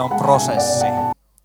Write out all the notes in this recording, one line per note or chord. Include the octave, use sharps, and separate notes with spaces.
B5
G#3 F#5 A5
E5 G#5
B2
D5 F#5
B2
F#5 A5
A5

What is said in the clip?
on prosessi.